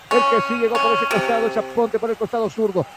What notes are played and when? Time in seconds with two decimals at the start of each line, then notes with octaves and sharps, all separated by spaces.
0.11 C#4
0.75 C#4
1.11 C3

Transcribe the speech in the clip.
El que sí llegó por ese costado es Aponte por el costado zurdo.